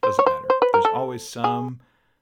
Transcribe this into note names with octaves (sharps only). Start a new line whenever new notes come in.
C5
C#5
C5
C5
B4
A#4
A4
G#4